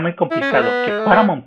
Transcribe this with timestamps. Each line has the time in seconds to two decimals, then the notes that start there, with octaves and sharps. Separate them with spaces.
0.31 E4
0.41 C#4
0.52 A3
0.62 B3
0.88 G#3
0.99 A3
1.11 B3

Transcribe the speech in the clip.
muy complicado que Paramount